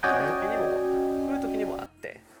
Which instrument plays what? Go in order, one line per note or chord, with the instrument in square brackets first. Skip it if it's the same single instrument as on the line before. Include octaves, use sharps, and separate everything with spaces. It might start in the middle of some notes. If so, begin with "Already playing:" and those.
[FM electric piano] C#4 F#4 D5 D#5 G5 G#5